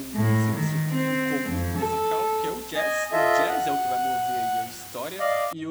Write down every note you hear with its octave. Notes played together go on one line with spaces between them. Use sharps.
A2
D#3
C4
F2
A4
D#5 G#5
F4 A4 D#5 E5
F#5
D5 D#5 F5